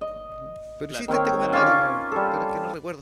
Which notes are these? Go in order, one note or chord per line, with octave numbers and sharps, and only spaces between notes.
D#5
D#3 C4 A#4 C#5
C#4 F4 G#5 D6
G3 A4